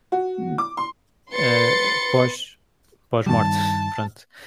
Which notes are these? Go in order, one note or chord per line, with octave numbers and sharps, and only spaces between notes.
F#4
D6
C6
B4 C6 A6 C#7
G2 D#3 G3 A5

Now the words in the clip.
uh, pós, pós-morte. Pronto.